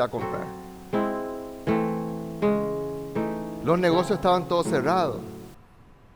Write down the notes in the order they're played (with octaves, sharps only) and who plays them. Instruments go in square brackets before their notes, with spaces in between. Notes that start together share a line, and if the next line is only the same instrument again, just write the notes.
[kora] F#3 C4 F#4 A4
G#3 C4 E4
E3 A3 C4
C#3 G#3 C#4
E3 A3 D#4
C#3 E3 C4 E4
A2 F#3 A3